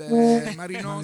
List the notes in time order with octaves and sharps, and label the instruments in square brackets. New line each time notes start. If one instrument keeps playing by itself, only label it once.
[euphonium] A#3